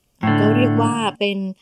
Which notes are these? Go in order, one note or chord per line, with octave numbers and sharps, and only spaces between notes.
A2 D3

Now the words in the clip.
ก็เรียกว่าเป็น